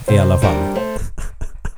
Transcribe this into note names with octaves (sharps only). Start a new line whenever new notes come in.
C3 C5
G3 D4 G4 A#4
A3 C5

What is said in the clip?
i alla fall.